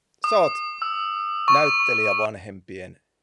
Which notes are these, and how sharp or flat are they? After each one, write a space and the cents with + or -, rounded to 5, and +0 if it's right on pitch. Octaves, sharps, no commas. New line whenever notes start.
D#6 -30
E6 +5
C#6 -5